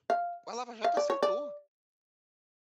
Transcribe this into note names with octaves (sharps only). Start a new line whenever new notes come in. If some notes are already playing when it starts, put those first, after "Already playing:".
F5
F5
D5
C#5
D5